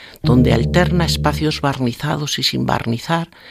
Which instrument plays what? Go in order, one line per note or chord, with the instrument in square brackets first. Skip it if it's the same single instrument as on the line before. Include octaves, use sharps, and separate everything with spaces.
[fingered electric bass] D2 D#3